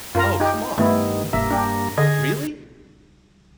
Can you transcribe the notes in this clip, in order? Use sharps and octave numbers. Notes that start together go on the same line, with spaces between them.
F#2 F4 A#4 A#5
D#4 G4
G2 D#3 A3 B3 E4
E1 G2 A#3 E5
D4 G4
D3 G#4 D#5